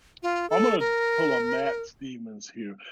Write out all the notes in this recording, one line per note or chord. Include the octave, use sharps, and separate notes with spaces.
F4
A4
A#4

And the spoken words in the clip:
I'm going to pull on Matt Stevens here.